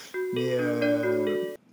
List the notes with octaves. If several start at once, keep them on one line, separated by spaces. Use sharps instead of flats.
F#4
A4
D4
D4 D5
F#4
A4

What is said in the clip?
Mais euh,